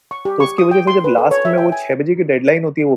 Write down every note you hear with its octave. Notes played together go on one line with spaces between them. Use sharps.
C#6
G4
C#6
D#6
G5
C6
B4
A4
C#5
E5
G5
G#5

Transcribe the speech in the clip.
तो उसकी वजह से जब लास्ट में वो छह बजे की डेडलाइन होती है वो